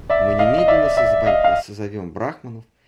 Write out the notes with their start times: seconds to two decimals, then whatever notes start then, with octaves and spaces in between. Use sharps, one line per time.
0.10 D5 E5
0.39 D#5 F5
0.58 D#5
0.68 D5 E5
0.97 D5 E5
1.26 D#5 F5
1.44 F5